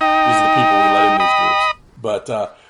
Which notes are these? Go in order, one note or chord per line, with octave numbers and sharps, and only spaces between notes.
D#4 D#5 G5
D#5 B5 D#6